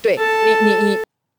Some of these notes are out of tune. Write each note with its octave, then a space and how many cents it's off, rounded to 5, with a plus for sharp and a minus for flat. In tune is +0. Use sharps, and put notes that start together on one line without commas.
A4 +0 A5 +0